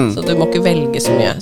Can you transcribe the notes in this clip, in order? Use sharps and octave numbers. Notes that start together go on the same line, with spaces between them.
F3 A#3 C#4
A#2 F3 G#3 C#4